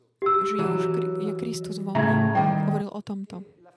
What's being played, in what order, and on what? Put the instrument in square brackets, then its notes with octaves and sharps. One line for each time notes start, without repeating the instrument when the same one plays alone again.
[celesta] G4 E6
[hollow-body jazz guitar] E3 F#3
[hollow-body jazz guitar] A2 C#3 A#5 [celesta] E5 G#6
[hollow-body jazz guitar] D#3 G3 [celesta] G5